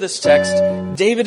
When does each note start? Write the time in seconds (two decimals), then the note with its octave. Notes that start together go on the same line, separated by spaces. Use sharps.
0.24 F#2 D5
0.70 F#2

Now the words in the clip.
this text, David